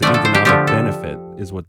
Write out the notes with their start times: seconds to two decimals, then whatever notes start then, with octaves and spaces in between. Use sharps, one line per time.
0.02 D3 F3 A3 D5
0.14 A4
0.25 C5
0.34 G4
0.45 D3 F3 A3 G4
0.67 A4